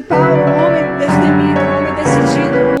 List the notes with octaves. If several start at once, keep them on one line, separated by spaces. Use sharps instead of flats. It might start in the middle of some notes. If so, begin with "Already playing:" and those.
D2 C#3 F#3 B4
B4
D5
E5
D5
F#2 D3 G3
C#5
E2 C#3 E3 G3 A#3
B4